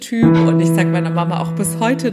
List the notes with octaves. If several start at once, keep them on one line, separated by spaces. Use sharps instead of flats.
E3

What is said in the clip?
Typ. Und ich sag meiner Mama auch bis heute